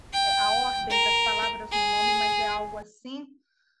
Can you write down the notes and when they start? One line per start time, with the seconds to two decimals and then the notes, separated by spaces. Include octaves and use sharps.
0.13 G5
0.90 A#4
1.72 G#4